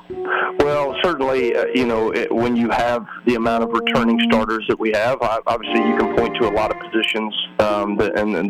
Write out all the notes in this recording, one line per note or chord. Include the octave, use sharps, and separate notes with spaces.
F#4
E5
A#4
E4
A#3
A3 A#3 D4 F4 G4 G#4
E3 F4
E4